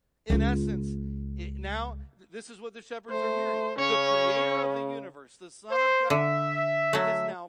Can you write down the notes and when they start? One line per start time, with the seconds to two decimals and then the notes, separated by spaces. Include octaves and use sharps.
0.30 C#2 F4
3.10 A3 C5
3.79 C#3 C#4 C#5
5.70 C5
6.10 D3 E5
6.93 F#3 A3